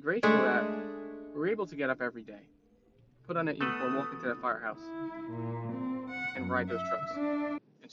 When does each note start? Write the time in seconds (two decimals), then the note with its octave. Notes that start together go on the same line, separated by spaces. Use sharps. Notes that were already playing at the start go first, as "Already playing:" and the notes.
0.23 G#3 A3 D4 G#4
3.61 A3 B3 A4 B4 D#6
4.76 E4
5.31 A#2
5.72 C4
6.10 F#5
6.40 F#2
6.70 E5
7.14 D4